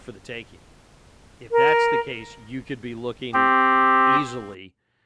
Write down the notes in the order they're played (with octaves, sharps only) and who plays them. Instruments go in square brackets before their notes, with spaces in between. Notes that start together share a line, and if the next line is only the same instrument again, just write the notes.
[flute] A#4
[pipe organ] C4 G4